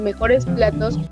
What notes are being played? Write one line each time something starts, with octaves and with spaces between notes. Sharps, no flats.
C2 F#2 B3
B2
C#3 F3 C4
C#2 D#3
D1 D#3 G3 D4
D#3 E3 F#3 D4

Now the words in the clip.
mejores platos